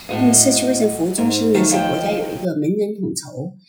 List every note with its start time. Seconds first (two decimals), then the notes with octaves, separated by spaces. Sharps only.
0.09 A2 F#4 D#5
1.18 G#2
1.54 D#3 A3
1.70 D#2 F3 D#5 G5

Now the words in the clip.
那么社区卫生服务中心呢是国家有一个门诊统筹，